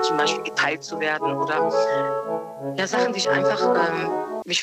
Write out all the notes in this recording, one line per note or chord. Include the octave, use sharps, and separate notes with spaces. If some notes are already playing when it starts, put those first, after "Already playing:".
Already playing: F#4 A4
E3 G#3
C#3
E3 G#3
C#3 E4 G#4
E4
E3 A3 G#4 B4
A4 C#5
C#3
E3 A3
C#3
F#3 B3
C#3 A4 C#5
A4 C#5
F#3 B3 F#4 A4
E4 G#4
D#2 F#4
G#4
D#4 F#4
A3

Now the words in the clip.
zum Beispiel geteilt zu werden oder ja Sachen, die ich einfach ähm, mich